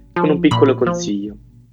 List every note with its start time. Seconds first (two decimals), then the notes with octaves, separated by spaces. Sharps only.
0.16 F3
0.51 A#2 B5
0.87 F3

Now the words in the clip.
con un piccolo consiglio.